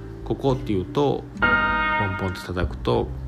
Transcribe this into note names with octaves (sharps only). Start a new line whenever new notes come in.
D#4 F6